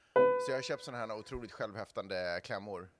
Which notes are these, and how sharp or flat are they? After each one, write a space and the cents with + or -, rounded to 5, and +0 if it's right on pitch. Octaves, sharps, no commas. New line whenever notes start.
B4 +20